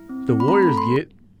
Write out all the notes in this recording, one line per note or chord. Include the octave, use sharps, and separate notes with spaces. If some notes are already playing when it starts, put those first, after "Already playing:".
Already playing: E4
C4
C4
B5
A3 A#5
A4 B5
C6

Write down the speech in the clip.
The Warriors get